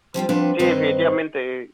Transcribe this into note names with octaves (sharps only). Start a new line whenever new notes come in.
F3 G3 C4 F4
F3 C4 D4 B4 F#5
G2 D#3 C4 B4 C5 D#5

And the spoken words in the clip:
sí, definitivamente.